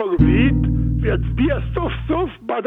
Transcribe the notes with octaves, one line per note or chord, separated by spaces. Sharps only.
A#1 D#3 B3 D4